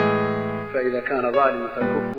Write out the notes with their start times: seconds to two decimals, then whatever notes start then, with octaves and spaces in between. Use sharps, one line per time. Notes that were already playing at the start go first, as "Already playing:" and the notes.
Already playing: A2 E3 G#3 G#4
1.34 C#5
1.81 A#2 G3 B4